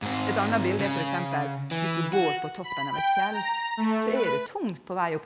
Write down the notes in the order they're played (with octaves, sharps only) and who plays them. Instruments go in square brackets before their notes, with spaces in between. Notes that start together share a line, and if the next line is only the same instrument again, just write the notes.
[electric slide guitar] G#2 C4
C#3
E3
F#4
[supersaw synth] B5
G5
A#5
A3
B4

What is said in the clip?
Et annet bilde er f.eks. hvis du går på toppen av et fjell. Så er det tungt på vei opp.